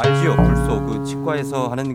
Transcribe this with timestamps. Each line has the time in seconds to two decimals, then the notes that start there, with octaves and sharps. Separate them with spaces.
0.04 C#3
0.38 A#1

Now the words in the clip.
알지요? 불소 그 치과에서 하는